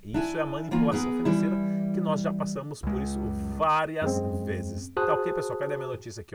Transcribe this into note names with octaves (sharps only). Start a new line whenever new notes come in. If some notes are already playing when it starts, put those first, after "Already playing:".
D4 E4 G#5
E3 A#3 B3 F4
B3 G#4 A#4 B4
E3 G3 E4
C#2 G#3
F#2 G#3 C4
F#4 G#4 C5 A5 D#6 F#6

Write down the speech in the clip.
E isso é a manipulação financeira que nós já passamos por isso várias vezes. Tá ok, pessoal? Cadê a minha notícia aqui?